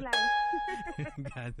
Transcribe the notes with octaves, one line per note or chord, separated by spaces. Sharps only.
G#5